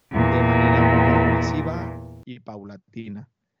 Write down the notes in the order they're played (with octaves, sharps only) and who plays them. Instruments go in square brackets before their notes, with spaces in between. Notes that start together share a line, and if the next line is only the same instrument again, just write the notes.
[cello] E2 A#2